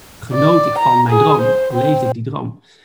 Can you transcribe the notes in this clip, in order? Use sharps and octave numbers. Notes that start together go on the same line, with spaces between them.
D5
A#5
G#4
C5
C4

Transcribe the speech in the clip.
genoot ik van mijn droom en leefde ik die droom.